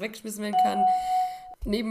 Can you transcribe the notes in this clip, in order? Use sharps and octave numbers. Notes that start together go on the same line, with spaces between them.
F#5